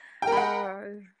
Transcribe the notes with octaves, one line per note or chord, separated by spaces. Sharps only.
A#4 F#5 G5 B5